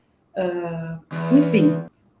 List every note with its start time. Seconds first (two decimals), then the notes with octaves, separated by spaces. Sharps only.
1.12 E2